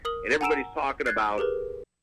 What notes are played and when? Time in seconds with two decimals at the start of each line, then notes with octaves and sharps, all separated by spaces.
0.05 A#4 D#6 F#7
0.41 F#5 G#5 A#5 E6 D7 E7
1.06 F#6 G#6 A6 C7
1.38 G4 G#4 A#4 B4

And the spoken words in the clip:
and everybody's talking about